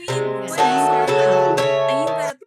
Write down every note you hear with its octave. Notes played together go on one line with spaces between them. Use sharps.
C3 D#3 G#3
D#3 F#3 A3 F#4 A4
C#3 F#3 A3 F#4 A4
F#3 A3 C#5 E5
C#3
D#3 A3